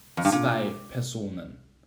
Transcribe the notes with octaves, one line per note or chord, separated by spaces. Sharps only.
F2
G2
A#2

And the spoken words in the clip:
zwei Personen,